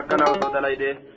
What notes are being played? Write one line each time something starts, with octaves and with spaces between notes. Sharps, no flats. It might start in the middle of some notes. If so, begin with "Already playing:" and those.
F#3
E3
G#4
G3
G#4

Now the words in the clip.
كنا وصود ليدي.